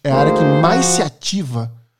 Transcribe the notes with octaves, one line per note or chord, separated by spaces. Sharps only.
A1 D2 D#3 A#3 G#4 C5
F3 F#4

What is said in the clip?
É a área que mais se ativa